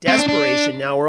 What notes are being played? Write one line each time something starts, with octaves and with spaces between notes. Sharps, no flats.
C4
D4
D4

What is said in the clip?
desperation, now we're